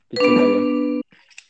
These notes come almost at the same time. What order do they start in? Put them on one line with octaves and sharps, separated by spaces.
B4 D4 B3